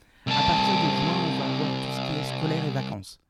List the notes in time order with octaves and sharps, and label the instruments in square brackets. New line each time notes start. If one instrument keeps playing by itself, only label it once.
[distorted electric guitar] C2 A5